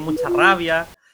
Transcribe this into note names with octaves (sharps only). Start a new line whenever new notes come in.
D#4
B4
F4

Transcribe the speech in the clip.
mucha rabia,